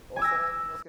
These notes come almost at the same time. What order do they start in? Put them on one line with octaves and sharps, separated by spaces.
G#5 D6 E6 A#6